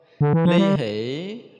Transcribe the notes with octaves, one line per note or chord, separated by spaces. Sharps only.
D3
E3
F3
G3